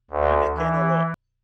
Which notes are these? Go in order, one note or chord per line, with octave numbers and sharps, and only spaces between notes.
D2
E3